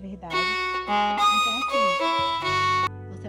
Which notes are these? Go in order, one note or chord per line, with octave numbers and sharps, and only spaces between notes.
F#4
G#3
D#6
C#5
E4
F#4